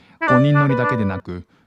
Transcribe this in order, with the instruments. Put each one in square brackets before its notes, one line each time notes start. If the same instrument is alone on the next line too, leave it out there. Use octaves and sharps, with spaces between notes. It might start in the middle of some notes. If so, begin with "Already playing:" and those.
[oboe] E4
[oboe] D4 [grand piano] D5
[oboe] D4
[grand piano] B4
[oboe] D4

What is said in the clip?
5人乗りだけでなく